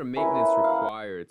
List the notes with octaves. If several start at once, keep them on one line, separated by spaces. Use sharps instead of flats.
C#4 E4 A#4 B4
F5 F#5